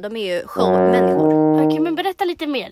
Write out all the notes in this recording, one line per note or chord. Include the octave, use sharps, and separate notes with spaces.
F#2
D#3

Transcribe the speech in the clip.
De är ju showmänniskor. Okej men berätta lite mer.